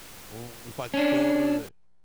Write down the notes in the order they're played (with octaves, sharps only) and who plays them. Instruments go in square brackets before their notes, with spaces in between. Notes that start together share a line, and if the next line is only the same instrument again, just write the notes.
[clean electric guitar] C#4 D4